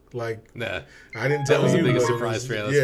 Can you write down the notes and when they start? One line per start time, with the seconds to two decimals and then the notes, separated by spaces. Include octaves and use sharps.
1.13 C7
1.30 G#5 G#6
1.49 A4 A#4 D5 E5
1.61 F#3 A3 A4 B4 D#5 E5
1.88 C3 D#4 D#5 E6 C#7
2.04 A#5 C6 C#6 G#6 A#6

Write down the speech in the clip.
Like Nah, I didn't tell you. that was you, the biggest surprise was- for yeah, that's yeah.